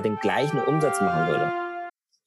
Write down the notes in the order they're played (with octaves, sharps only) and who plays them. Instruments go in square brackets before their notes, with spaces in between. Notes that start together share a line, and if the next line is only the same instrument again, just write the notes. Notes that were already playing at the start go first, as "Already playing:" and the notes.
Already playing: [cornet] A4
[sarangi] G5
[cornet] G4
[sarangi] F5
[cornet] F4